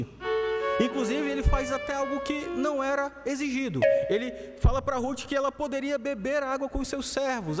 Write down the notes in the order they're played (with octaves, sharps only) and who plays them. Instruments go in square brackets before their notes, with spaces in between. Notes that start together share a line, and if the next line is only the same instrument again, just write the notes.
[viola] F#4 A4
F#4 C#5
G3 A4
D5
C#5
F4
[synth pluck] C#5 D#5